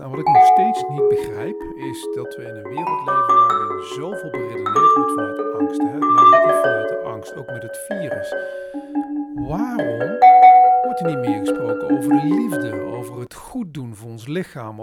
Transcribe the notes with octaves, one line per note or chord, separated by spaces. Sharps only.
F#4
G#5
A4 F#5
F#4
F#4
G#4
E4
E4
E4
E4
G#4
C#5
C#5
F#4
A5
F#4 B5
C#5 D6
F#4 D6
A4 E6
F#4
F#4
C#5
F#4
F#4
E6
A4 D6
D4
C#5
A4
D4
D4
F#4 D6
F#4 D6
E5
F#4
D5
A4 C#5
F#4
F#4
C#5
C#5
C#5
F#4 D5
C#5 D5
F#4 C#5
C#5
D4
D4
D4
D4
D4
F#4 D5
B4 D5
B4 F#5
B4 F#5
B4
B4
B4
D4
B4
B4
D4
D4
F#4
C#5
F#4
F#4